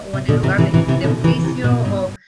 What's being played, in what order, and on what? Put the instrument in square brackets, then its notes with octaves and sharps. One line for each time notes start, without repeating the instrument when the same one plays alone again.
[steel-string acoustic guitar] C3
B2 D3
C3 E3
C3 E3
C3 E3
C3 E3
B2 D3
C3 E3
C3
B2
G2